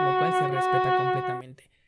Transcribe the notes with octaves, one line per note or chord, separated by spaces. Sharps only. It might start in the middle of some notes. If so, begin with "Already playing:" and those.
Already playing: F#4
F#4